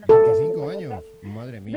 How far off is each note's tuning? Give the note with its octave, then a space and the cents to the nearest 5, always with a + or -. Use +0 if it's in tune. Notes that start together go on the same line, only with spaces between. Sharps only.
A4 +10